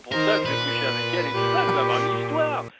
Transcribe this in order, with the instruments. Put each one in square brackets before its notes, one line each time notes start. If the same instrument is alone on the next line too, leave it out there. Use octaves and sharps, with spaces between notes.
[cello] D#3 C5 [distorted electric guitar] A#4
[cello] A#2 [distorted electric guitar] B4
[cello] A#2 [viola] G4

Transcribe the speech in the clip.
pour ça que je vais coucher avec elle et tout ça, je vais avoir une histoire,